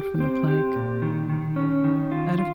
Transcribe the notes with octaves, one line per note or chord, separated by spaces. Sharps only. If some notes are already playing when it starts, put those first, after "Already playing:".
Already playing: G4
C4
G4
A#2
D#3
D#3
C#4
D#3
F4
F4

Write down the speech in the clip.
from the plank. Out of